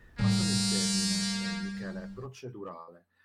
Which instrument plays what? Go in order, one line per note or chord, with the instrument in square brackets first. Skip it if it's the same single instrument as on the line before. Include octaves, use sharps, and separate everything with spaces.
[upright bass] A2 G3 [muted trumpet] A#3